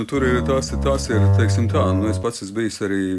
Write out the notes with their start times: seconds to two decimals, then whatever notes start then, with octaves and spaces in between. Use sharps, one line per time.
0.15 D#2
0.68 C#2
1.09 G2
1.71 F#2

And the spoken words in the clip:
Nu, tur ir tās, tās ir, teiksim, tā. Nu, es pats esmu bijis arī